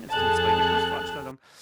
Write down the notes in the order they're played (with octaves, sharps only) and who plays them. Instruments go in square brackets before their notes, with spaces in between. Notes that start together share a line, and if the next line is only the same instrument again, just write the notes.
[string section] F2 G#4 A4 A5 F#6